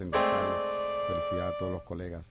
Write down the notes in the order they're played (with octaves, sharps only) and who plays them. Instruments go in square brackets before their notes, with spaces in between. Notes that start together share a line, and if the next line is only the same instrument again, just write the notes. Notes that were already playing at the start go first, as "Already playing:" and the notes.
[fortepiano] G#3 A3 C4 [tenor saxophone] D5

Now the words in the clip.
aniversario. Felicidad a todos los colegas